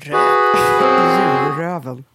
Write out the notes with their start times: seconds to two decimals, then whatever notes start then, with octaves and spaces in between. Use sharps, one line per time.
0.13 F#4 G#4 B4
0.79 F#2 B2 C4